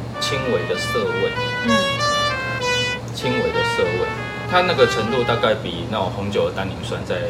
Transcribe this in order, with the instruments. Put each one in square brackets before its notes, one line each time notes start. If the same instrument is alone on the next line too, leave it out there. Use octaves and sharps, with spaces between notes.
[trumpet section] B3 D4 F#4 D5
D#5
D5
A#4
B4
C#5
A3 C#4 F4 D5
C5
B4
A4
A#4
A3 D4 F#4 A4
G#4
G#4
G4
G#4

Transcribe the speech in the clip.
轻微的涩味。嗯，轻微的涩味。它那个程度大概比那种红酒的单宁酸再